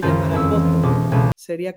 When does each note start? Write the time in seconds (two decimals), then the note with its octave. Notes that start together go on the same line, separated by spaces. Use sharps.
0.02 C#2 F#2 D#3 F3 F4 G6
0.33 F2 E3 E6
0.65 F4
0.83 E1 D6
1.11 E1 C#2 B2 A4 B4 G#6